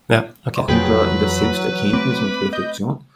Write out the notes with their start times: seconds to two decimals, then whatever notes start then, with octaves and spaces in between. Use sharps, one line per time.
0.69 F2 F3 F#3 G#4 B4 G5
0.91 E3
1.93 A3 C4 B5 D6
2.53 D#5 G6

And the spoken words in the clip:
Ja, okay. Auch in der, in der Selbsterkenntnis und Reflexion.